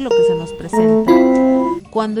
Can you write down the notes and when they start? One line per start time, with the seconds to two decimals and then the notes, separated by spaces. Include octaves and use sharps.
0.11 A#4
0.73 A3 A#5
1.08 C4 E4 F4 B5